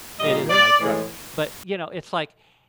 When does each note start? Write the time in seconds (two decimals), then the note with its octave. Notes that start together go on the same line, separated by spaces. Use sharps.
0.20 A#2 G3 D#5
0.50 D5
0.79 A2 E3 G#3